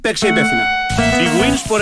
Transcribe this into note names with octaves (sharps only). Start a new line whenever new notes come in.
A3 F#5
A#3 E5
B3
A#3
B3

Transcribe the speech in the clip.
Παίξε υπεύθυνα. Η Winsport